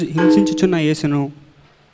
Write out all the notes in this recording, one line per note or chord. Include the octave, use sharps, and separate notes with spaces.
D#4 G#4 B4 A5 C6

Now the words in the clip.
హింసించుచున్న యేసును.